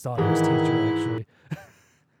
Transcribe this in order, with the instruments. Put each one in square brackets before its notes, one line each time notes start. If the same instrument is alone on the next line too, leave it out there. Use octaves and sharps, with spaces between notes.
[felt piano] G#2 E3 [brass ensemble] D#3 [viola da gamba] E4